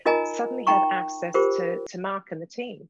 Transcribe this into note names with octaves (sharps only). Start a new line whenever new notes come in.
D#4 F4 A#4 D#5 G#5 A#5
D#4 G5 A#5 C#6
F4 G4 A#4 C5